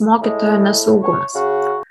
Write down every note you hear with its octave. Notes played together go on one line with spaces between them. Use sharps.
A2 G#3
C#5
C#3 F#4